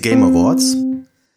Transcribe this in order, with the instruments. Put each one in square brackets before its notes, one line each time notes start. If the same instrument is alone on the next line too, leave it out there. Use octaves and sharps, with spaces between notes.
[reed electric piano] C4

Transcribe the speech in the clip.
Game Awards.